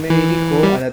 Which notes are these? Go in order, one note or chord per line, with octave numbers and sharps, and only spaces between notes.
E3
G3